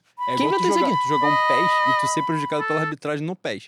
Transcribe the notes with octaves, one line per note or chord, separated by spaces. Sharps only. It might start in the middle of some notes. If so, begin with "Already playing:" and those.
B5
D#5
A4